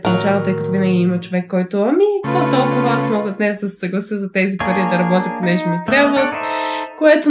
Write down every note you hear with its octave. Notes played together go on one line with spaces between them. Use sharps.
A2 D#3 F#3 A#4
C#3 A3 F4 B4
A#3 D4 G#4 C#5
D#4
A3 B3 D#5
D4 A4 C#5 D5 F#5
D#4 A4 C5 E5